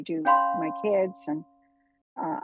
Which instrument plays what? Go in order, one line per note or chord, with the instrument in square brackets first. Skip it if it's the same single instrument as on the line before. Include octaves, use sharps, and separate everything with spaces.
[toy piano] C#4 C#5 F5 B5 C6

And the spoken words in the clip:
do my kids. And uh,